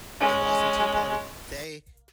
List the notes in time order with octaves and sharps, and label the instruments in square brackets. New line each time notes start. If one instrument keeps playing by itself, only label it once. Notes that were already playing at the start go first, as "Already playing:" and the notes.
[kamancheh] G#3 C#4